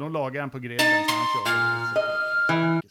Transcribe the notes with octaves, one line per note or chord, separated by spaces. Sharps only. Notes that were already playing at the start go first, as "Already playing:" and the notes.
D#4 A6
C6
A#2 F6
D#5
E3